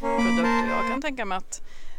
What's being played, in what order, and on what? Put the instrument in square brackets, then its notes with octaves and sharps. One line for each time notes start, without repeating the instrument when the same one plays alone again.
[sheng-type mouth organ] A#3 C#4
[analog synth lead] A#3 [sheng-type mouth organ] B5 D6
[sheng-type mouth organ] A#4 C5 A5
C5